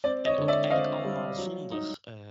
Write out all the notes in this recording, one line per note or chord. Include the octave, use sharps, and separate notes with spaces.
C4 D5
C#5 D#5
D3
D5 E5
C4 D#5 F5
G3
F#3
D#4